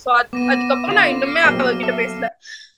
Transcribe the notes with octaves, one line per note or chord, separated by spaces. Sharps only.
B3 D6 A#6 D#7
D3 F4
F6 C7
A#1 F#3 A#3 B3 G5
A4 E5